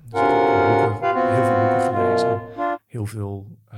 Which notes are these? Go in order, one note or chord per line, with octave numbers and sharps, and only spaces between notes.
D2 C3 C#4 F4 A#4 F#5
F4 G4 B4 F5
B3 C4 F4 F#4
F#2 B2 F4
D4 F4